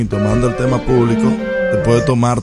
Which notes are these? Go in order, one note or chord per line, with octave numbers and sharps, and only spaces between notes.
F#4 D#5
D5
D#5
D5
C5
D4 A#4
A#3 A4
G3 A#4
A3
A3
G3
G3 C5
F#3
D3
D#3 D5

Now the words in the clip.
y tomando el tema público te puede tomar